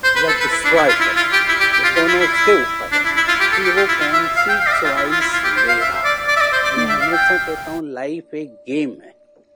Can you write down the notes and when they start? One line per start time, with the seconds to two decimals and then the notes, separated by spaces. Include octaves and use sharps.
0.04 C5
0.16 B4
0.28 A4
0.40 B4
0.52 E4
0.65 D4
0.76 E4
0.88 F4
1.01 E4
1.16 F4
1.33 G4
1.49 E4
1.60 G4
1.73 G4
1.84 F4
1.96 F4
2.08 E4
2.21 E4
2.33 E4
2.92 D4
3.05 E4
3.17 E4
3.28 F4
3.40 G4
3.52 A4
3.64 G4
3.77 F4
3.88 E4
4.00 F4
4.13 E5
4.37 F5
4.48 G5
4.60 F5
4.67 D5
4.72 E5
4.84 F4
4.97 E4
5.11 F4
5.21 E4
5.33 F4
5.44 G4
5.57 C5
5.68 F5
5.81 E5
6.04 D5
6.28 D5
6.36 E5
6.41 D5
6.53 C5
6.64 D5
6.77 D5
6.89 E5
7.01 F5
7.13 G5